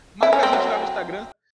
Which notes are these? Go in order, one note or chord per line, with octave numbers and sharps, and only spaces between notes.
E4
C#4
C4
F#3